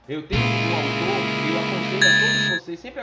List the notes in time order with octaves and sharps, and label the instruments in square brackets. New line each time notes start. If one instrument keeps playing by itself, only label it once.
[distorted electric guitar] C#2 F4 [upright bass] A#2 C#4 [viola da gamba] A#3 E4 G#4
[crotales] G#6 A6